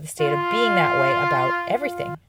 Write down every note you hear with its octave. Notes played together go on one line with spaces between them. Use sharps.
F4
F4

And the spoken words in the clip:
the state of being that way about everything.